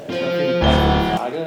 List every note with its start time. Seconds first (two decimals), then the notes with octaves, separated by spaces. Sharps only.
0.10 F4 C5
0.61 D1 E3 F#5 G7